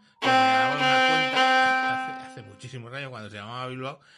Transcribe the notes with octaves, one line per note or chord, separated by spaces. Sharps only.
C4
C4
C4